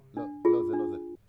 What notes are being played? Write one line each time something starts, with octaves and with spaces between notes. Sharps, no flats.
D4
F4 G#4
D4